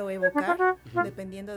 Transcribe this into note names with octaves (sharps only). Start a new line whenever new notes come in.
C#5
D4
F4
F#4
F4